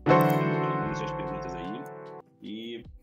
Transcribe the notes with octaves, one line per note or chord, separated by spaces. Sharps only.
D3 E3 F#3 F#4 A4 C5